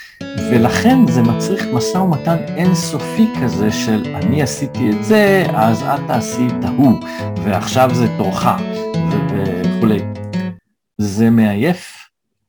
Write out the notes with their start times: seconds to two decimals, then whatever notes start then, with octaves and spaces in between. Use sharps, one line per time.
0.21 C#4
0.38 A3
0.55 F#2
0.73 F#2
0.90 E3
1.07 E3
1.25 A3
1.42 C#4
1.60 A3
1.77 E4
1.95 D2
2.13 D4
2.30 D3
2.47 F#3
2.65 E3
2.82 E3
3.00 B3
3.17 B3
3.34 E2
3.52 B2
3.69 E4
3.87 B3
4.04 D3
4.22 F#2
4.39 D2
4.57 D2
4.75 A2
4.92 G#3
5.10 D3
5.27 D3
5.44 E3
5.62 E4
5.79 C#3
5.96 E3
6.13 A3
6.32 B2
6.49 F#2
6.67 D3
6.84 E4
7.01 E4
7.19 G#2
7.36 G#3
7.53 A2
7.71 A2
7.89 E3
8.06 D4
8.24 F#3
8.41 F#3
8.58 A3
8.76 E4
8.94 E3
9.11 C#3
9.29 E2
9.45 A3
9.64 F#3
9.81 E2
9.98 G#2
10.15 G#2
10.33 F#3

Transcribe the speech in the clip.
ולכן זה מצריך משא ומתן אינסופי כזה של אני עשיתי את זה, אז את תעשי את ההוא, ועכשיו זה תורך, וכולי. זה מעייף,